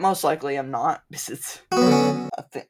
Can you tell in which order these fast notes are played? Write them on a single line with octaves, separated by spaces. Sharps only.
F#4 B3 F#3 D3 C#4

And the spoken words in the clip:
most likely I'm not because it's th-